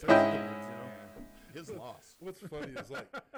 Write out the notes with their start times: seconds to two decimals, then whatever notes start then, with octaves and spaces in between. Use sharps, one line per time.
0.08 G#2 C#4 E4 D#5 G5